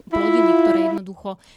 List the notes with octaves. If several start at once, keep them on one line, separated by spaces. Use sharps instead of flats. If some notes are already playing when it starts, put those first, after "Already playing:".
E4 F4